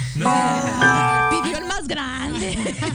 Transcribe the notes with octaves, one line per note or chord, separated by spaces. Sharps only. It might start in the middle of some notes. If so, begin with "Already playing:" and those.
B3 C#4
A4 G#5 D6 G6